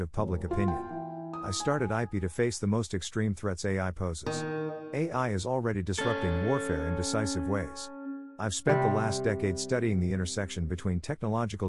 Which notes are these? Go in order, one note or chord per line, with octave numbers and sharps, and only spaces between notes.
E1
F4
G5
E3
D#6
G#5
D#3
C#4 A4
C3 G3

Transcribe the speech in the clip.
of public opinion. I started IP to face the most extreme threats AI poses. AI is already disrupting warfare in decisive ways. I've spent the last decade studying the intersection between technological